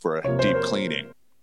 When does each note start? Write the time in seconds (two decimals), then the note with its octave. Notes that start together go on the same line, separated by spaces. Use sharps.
0.24 C3 F3 A#3 C#5
0.39 C5
0.55 A#4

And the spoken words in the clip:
for a deep cleaning.